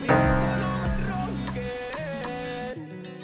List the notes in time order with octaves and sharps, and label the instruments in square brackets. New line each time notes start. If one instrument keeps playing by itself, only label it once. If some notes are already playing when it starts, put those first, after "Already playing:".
[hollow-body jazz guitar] C2 C5 E5 [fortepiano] F2 D#3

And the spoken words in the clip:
De puta, no me ronques.